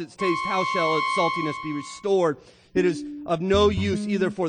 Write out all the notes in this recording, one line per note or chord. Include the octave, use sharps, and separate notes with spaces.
C6 C#6
D4
E2
F#2
G#3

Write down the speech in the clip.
its taste, how shall its saltiness be restored? It is of no use either for